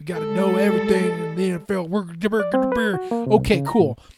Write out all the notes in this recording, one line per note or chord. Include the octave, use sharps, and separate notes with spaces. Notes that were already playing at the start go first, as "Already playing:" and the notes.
G3 G#3 A4
D5
C4
B4
F#4
A#3
C3
C2
C#3
A#5
A2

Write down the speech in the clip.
You got to know everything in the NFL. Okay, cool.